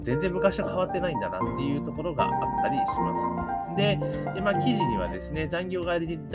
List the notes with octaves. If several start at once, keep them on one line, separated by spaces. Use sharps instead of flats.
A#4
A#4
G2 G3 A#3 D5
G5
A#5
A#2 F3 A#3 C6
C3 G3 A#3 A#5
G5
A#5
A#5
G5
G5
C6
F2 F3 A#3 A#5
A#5
C6
F5
G5
G2 D3 A#3 G5
C5
F5
G2 D3 F3 A#3 G5
A#5